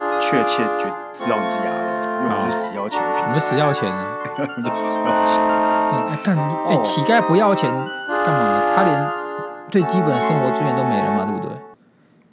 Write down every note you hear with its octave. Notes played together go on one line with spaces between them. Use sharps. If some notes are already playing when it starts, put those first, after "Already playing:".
Already playing: D4 F4 G#4
D#6
D6
A3 C4 F4 C#6
A#5
B5
B5
D4 F#4 A4 A#5
A#5
A5
G5
G#5
B5
C6
F#6
F6
A3 C4 D#4 E6
C#6
D6
G6
F#6
F6
F6
E6
C4 D#4 G4
D#6
E6
F6
F#6
D4 F4 G#4
F6
A3 C#4 F#4 A4 E6
C#6
C6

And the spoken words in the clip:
确切觉知道你是鸭肉了，因为我们是死要钱品，我们死要钱啊， 我们就死要钱。对，哎干你哎，乞丐不要钱干嘛？他连最基本的生活尊严都没了嘛，对不对？